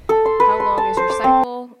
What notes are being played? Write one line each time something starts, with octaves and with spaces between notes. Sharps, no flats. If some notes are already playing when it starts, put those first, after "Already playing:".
A4
C6
B4
C6
A5
C5
D6
C4